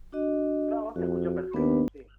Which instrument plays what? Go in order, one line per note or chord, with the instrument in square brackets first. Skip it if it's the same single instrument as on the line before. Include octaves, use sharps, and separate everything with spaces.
[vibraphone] D4 F#4 D#5
[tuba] F2 [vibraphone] F#4
[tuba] D#2 [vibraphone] B3 D4 B4